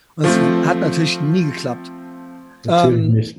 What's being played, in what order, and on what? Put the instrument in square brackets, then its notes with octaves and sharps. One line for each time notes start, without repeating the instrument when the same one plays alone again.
[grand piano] F3 A3 C4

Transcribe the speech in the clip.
Und es hat natürlich nie geklappt. Ähm, nicht.